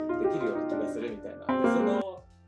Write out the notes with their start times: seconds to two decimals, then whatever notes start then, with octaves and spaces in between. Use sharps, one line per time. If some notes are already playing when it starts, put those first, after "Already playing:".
Already playing: D#4
0.09 F4
0.24 G4
0.40 F4
0.55 D#4
0.71 D4
1.49 C4
1.64 A#3
1.79 G#3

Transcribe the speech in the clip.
できるような気がするみたいな。でその